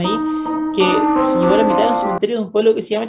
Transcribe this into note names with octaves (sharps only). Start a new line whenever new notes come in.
D#4
D#4
D4
D#4
C4
D4
F4
G4